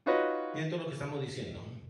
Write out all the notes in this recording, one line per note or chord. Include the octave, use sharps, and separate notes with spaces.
D#4 F4 F#4 B4 C#5 D#5